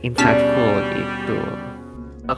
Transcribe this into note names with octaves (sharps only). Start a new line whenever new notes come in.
B2 G3 C#4 D4 G#4 A5 F6 B6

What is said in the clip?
insightful gitu kalau